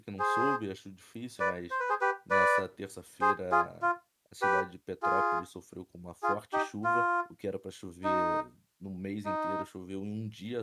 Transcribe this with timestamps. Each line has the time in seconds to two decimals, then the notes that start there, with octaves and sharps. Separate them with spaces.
0.19 G#4 C5
1.40 B4 D5
1.71 C5
1.80 B4
1.89 G#4 C5
2.01 G4 B4
2.30 B4 D5
3.21 G#4 C5
3.52 F4 G#4
3.82 F4
4.42 G4 B4
5.02 F4 G#4
6.23 F4 G#4
6.53 D#4 G4
6.84 F4
8.04 D#4
9.25 D#4